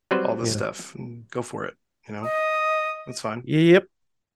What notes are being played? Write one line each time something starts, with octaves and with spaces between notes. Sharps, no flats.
F#3 G3 C4 B4 C5
D#5 D#6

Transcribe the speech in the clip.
all this Yeah. stuff and go for it you know that's fine Yep.